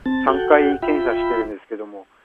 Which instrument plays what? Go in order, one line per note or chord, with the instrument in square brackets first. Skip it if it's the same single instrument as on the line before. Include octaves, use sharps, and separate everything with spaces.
[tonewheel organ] C4 A5
F#4 A4 F#5 G5
F4 E5 G5 B5